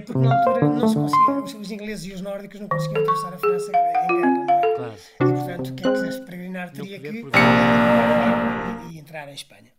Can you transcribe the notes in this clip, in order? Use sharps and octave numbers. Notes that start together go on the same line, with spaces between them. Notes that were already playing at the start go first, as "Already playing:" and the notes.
C3
F5
C5
D3
A3
D3
C6
C#4
D#3
A4
C#6
G#4
F5
F#5
F4
C4
F5
A4
C3 D4 F#4
C3
G#3 C4 F#6
A#1 C3 A#3 D5 C#7